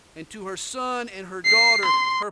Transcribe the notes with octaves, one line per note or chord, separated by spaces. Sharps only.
C7
C6